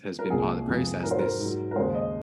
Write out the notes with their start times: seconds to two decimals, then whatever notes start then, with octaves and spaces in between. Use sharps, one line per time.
0.19 A#4
0.30 C2 A#2 G#3 G#4
0.67 F2 C3 F3 G#3
1.03 G#2 A#4
1.08 F#3 C5
1.19 A#4
1.40 G#2 F#3
1.71 A#4
1.76 D#2 C#3 G#3 C5
1.94 D#5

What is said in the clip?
has been part of the process. This